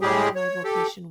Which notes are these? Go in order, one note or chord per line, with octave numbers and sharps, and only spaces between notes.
A2 G3 G#3 G4 G#4
C#5
G4 A4